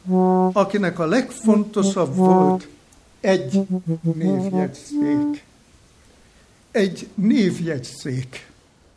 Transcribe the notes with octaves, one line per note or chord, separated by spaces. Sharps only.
F#3
A3
G3
F#3
G3
F#3
E3
E3
F#3
G3
F#3
G3
F#3
D4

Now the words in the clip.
akinek a legfontosabb volt egy névjegyzék. Egy névjegyzék,